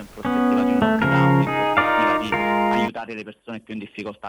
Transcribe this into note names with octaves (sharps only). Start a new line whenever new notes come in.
B3 C#4
A3
C#3 F3 A#4
D#4 G#4
D#4 F4 A#4 D5 F5
G#3 F4 A#4